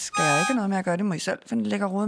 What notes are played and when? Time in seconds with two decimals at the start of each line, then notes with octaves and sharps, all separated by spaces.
0.14 D#6
0.17 G#5
0.19 G5